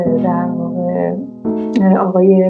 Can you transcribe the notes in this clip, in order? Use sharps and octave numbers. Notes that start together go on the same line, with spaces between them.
B2 G#3 B3
A3 D#4 F#4